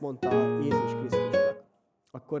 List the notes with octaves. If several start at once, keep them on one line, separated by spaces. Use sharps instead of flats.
F#4
A#2 G#4
G#3 A#4
G#3 B4
C#5